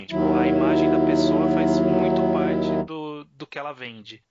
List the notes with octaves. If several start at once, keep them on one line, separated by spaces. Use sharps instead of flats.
D#2 D#3 F#3 E4